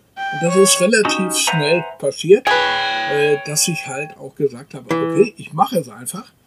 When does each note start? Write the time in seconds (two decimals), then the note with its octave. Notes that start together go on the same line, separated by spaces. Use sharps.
0.18 G5
0.48 C#5
1.05 C#4 D#4 F#4 G4
1.47 B4 C5 E5 F#5 G#5 A#5
2.47 G#4 B4 C#5 G5
4.91 E3